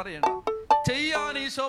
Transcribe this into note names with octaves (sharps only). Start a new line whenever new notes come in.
F#4 A5
A4
D5 A5
G#3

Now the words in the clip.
അറിയണ്ട ചെയ്യാൻ ഈശോ